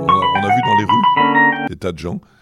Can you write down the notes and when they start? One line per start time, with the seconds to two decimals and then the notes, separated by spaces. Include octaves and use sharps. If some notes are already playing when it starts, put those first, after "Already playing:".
Already playing: C#3 E3
0.09 C#6
0.22 B5
0.35 G5
0.49 F#5
0.63 A#5
0.89 B5
1.04 B5
1.16 D3 A#3 C#4 B5
1.35 A#5
1.52 G5